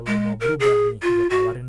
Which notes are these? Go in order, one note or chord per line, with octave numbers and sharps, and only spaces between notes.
G#3
A#4
G#4
F4
F#4